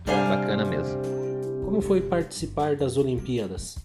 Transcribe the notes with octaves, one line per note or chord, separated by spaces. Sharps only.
C3 G3 D4 C5 F5 G#5